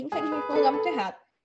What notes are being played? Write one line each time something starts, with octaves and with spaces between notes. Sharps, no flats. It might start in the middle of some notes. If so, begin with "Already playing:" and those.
G#3 G#4
B4
D4 A4 B4
A4